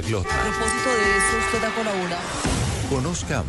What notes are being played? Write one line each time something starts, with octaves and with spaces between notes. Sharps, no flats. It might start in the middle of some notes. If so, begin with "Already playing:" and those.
G4 A4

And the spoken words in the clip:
Glotman. propósito de eso, usted ha colaborado. Conozca